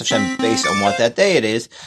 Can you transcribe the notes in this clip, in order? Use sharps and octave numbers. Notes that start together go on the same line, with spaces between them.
C4 B6
C4
D6 A6 C#7
C5 F5